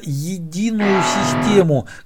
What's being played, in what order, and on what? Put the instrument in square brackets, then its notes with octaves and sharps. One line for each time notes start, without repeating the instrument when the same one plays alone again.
[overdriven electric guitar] E2 B2
[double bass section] C#2 A#2 D#3